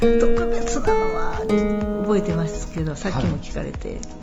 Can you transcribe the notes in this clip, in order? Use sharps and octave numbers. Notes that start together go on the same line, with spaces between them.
A#3
A4
G#3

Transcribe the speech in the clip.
特別なのは覚えてますけどさっきも聞かれて